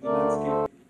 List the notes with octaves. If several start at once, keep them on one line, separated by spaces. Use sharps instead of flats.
D2 D3 A3 A#4 D5
A4 C5